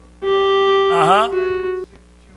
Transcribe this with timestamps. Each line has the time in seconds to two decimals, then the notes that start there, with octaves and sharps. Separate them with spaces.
0.24 G4
1.31 F#4